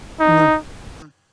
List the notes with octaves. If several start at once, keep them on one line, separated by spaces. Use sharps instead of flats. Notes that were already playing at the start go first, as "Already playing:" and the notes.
D#4